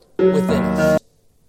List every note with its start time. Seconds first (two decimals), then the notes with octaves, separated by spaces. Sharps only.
0.19 F#3
0.49 D#2
0.78 D#3